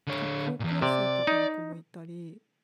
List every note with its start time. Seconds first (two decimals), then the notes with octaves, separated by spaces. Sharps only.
0.07 D3 C#5
0.60 E2 A#2
0.82 C3 D5
1.27 D#4